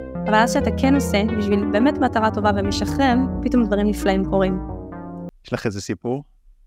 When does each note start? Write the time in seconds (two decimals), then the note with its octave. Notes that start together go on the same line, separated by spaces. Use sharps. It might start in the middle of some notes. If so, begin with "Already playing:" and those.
Already playing: C2 C5
0.15 F3
0.26 C5
0.38 G#3
0.60 E2 B4
0.83 F3
0.95 A#4
1.06 E2
1.28 G2 F#4
1.51 G#3
1.62 D4
1.75 G2
1.80 C#4
1.98 E2
2.20 G3
2.43 E2
2.65 G#1 D4
2.88 D#3
3.11 F#3
3.33 A#1
3.57 F#3
3.79 A#1
4.02 G#1 D#4
4.24 D3
4.47 G3
4.69 F#2
4.92 F3